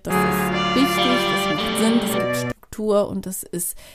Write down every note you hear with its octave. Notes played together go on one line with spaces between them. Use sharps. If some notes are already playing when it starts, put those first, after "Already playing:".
D2 F#3 F4 G#4 F5
D5
G3
G3 A3
B2 D5